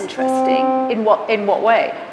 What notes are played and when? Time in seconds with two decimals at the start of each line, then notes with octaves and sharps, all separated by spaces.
0.18 C4